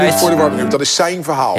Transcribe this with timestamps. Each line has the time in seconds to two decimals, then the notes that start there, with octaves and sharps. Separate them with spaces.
0.06 G2 E5 G5
0.22 E3
0.37 G2
0.53 A3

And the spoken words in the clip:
minuut voor de warming-up. Dat is zijn verhaal.